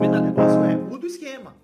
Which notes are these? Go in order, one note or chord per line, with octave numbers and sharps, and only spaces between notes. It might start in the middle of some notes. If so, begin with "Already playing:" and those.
Already playing: C3 F3 G#3 C4 D#4
C3 F3 G#3 C4 D#4